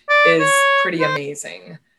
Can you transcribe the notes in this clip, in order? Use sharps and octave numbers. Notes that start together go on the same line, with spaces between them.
D5
C#5
C5